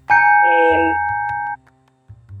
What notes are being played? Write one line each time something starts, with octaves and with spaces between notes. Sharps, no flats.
G#5 A#5 G6 C#7